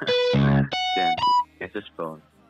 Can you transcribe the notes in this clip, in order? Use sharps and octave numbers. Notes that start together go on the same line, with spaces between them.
B4
C#2
F#5
A#5 B5